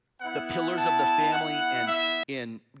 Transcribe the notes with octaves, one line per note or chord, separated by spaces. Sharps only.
B3 E4 F#5
A5
B3 E4 F#5
E5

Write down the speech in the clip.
the pillars of the family and in,